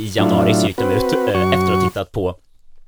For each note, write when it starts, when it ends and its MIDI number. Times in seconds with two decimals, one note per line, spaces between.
0.18 0.67 45
0.18 0.67 54
0.18 0.67 62
0.18 0.67 64
0.18 0.67 65
0.78 1.30 60
0.78 1.30 66
0.78 1.30 71
1.35 1.88 42
1.35 1.88 66
1.35 1.88 85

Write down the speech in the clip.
januari så gick de ut eh, efter att ha tittat på